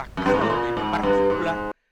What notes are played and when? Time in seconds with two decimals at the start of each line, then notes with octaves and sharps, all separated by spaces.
0.17 F#2
0.26 G2
0.34 G#2
0.41 A2
0.50 A#2
0.77 G#2
1.03 G2
1.30 G#2